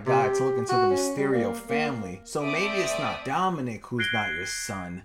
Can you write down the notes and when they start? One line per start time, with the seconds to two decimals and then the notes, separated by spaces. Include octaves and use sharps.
0.06 C3
0.23 G4
0.69 F#4
0.91 C#4
1.17 G3
1.33 A#3
1.69 A#3
2.39 A3 C4 D5 E5 D#6 D7
3.99 F#6 G#6 A#6 C7 D7 G7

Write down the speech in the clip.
guy to look into the Mysterio family. So maybe it's not Dominic who's not your son.